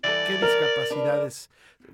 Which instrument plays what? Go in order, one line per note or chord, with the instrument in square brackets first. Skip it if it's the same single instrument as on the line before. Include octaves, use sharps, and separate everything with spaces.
[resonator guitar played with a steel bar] E3 G3 A4 [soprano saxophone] D5
[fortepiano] A#4
[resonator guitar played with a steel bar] D4 B4